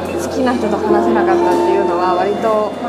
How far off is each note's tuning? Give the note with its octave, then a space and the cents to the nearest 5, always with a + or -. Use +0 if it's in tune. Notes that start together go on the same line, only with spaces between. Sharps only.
F4 -25
F4 -15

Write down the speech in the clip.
きな人と話せなかったっていうのは割と